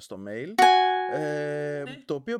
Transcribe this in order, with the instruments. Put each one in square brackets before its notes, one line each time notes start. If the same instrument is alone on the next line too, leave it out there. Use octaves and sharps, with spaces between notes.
[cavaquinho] F#4 G#5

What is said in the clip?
στο mail, ε, Ναι. το οποίο